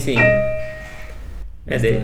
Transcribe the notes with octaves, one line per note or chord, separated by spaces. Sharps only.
D#5 A#6 D7 E7